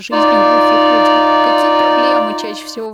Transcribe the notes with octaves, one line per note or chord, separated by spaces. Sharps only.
D#4 F4 D5